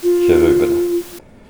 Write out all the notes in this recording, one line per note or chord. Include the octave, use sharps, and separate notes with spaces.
F4